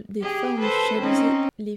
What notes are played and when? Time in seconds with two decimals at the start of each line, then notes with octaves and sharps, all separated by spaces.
0.21 G4 G#4
0.59 A4 B4 C5
0.99 C4 C#4 D#4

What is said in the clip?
des formes, je jalousais les